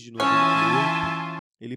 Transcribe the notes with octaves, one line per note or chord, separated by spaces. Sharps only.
E3 C#4 F4 E5 G#5 A5